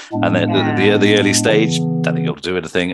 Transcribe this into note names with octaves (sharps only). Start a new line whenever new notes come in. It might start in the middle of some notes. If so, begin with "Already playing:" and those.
A2 G#3 B3 D4
C#3 E3 B3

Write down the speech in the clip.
And then yeah. the, the, the early stage, don't think it'll do anything.